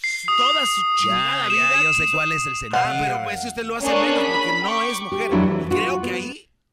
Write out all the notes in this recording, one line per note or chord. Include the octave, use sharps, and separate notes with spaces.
C7
D#6
E7
F5 F#5
A#3 C#4 D4 G#4 C#6 F#6
B5 B6
G5 C#6 D6
G4
F2 E3 F#3 A3 D4 E4
E3
F4 F#4
B3